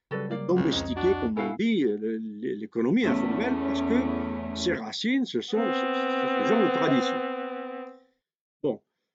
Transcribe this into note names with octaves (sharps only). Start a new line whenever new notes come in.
C#3 F#3 G3 F#4 A4 B4
A#3 D5 F5
C#2 C4
C2 F2 D#4 C#5 D#5
D4 F#4
B2 E4 A4 F5 F#5 G#5
E2 A3 C#4
B3 C4